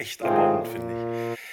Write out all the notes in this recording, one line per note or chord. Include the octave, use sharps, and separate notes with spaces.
A2 C3 D#3 G#3 C4 F4
A#2